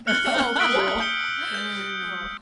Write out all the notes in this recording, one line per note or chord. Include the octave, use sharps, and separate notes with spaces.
F6 F#6 C#7 F#7 G7
D#6 E6 B6 D7 F#7
G6 C#7 G7
G6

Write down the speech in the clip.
校服。嗯，